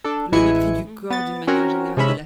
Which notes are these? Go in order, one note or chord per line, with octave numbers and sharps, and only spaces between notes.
D4 A4
A1 E3 G#3 E4 G#5 C#7
B3 A6
C4 C#4 F#4 A#4 C#5
C3 G#3 C#4 E5 B5